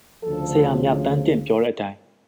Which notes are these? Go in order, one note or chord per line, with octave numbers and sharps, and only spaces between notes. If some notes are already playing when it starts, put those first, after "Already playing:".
D2 C#3 F3 A4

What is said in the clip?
ဆရာမြတ်တန်းတင့်ပြောတဲ့အတိုင်း